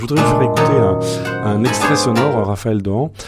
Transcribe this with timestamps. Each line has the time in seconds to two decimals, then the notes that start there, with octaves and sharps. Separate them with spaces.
0.16 A#2 G#3 A3 D4
0.56 F#2 A#2 D#3 D#4 A4 C#5
1.25 C5 F#5
1.65 G#2 A3 A4 G#5 B5
1.80 B3 D4 G#4 C5 C#5
2.15 C4 F4 A#4 B5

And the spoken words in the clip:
voudrais vous faire écouter un, un extrait sonore, Raphaël Dan.